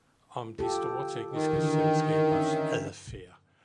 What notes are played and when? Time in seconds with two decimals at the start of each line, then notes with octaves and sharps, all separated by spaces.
0.59 F4 G4 A4
1.32 D#3
1.53 D3 E3
2.31 C#4 E5